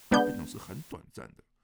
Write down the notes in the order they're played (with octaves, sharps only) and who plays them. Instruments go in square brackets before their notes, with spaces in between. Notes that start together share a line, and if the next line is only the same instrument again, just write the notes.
[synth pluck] G#3 B3 D4 G6